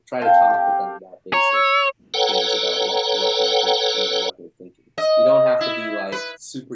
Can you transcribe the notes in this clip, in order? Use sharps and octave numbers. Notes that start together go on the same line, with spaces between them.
C4 A4 F5 G5
C4 G4
C#5 A#5
E6
A4 B4 C#5 F#5 G5 A#5
D#5
E4
B4